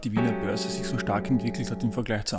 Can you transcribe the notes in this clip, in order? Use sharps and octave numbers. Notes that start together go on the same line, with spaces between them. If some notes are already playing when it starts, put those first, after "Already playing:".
F#3 G#3 A3 C#4 F#4 G4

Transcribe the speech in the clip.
die Wiener Börse sich so stark entwickelt hat im Vergleich zu